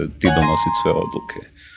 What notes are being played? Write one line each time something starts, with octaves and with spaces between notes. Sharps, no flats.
C#5 F#5 G#5
G#5 A#5 C6